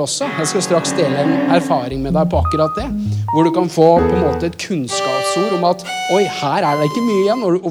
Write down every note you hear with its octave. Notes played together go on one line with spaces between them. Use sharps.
C#3 F#3
D3 C4 C#4
G1
F3
E2
D#6
D#6
A1
G#3
G#2
A#5
E4
E2 B3 G#4 A4
G4 D5
F#5
C6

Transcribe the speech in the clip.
også. Jeg skal straks dele en erfaring med deg på akkurat det. Hvor du kan få på en måte et kunnskapsord om at oi, her er det ikke mye igjen. Og